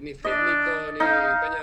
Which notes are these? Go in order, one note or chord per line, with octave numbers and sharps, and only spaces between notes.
D4 D#5
D#4 F5